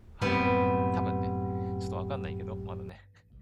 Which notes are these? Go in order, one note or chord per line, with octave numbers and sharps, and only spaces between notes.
F#2 A2 G3 B3 C4